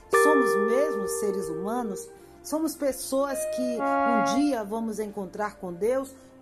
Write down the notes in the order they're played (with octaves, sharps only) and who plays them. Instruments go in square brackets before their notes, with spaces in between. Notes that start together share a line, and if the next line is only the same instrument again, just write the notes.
[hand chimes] G4 A#4 D6 A6
[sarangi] D#5
[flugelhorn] C#4 [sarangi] F5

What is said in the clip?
Somos mesmo seres humanos? Somos pessoas que um dia vamos encontrar com Deus?